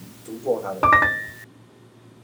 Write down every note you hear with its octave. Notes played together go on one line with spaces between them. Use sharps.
D6
A#6
A6